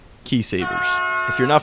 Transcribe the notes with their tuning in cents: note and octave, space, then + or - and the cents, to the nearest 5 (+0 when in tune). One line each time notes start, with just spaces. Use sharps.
A3 -20 F#4 -45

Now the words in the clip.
Ki Sabers. If you're not